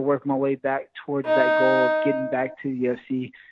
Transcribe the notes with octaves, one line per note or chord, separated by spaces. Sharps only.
D#4